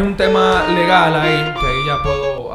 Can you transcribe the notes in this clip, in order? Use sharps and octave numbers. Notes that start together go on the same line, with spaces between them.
A4
D#4
F4
D6
C#5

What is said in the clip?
un tema legal ahí, que ahí ya puedo